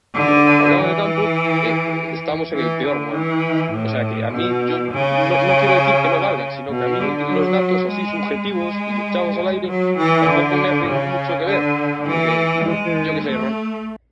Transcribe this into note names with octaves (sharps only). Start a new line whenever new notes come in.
D3
E3
E3
D3
E3
A2
B2
C#3
B2
D3
F#3
G#3
G#3
F#3
E3
D3
C#3
D3
E3
G#3
A3